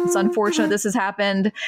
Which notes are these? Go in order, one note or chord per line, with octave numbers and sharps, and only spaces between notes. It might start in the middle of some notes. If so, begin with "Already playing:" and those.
Already playing: F4
F4
D#4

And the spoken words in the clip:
It's unfortunate this has happened.